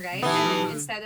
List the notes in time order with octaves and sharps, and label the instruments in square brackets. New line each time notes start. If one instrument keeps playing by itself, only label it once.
[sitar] E3 B3 [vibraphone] D#4 G4 A5